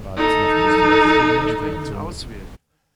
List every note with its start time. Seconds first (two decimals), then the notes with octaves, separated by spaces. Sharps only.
0.16 D#4 A4